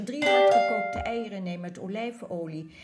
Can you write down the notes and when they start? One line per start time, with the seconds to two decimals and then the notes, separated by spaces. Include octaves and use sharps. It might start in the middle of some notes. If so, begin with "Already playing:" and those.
0.22 D4 G4
0.51 F5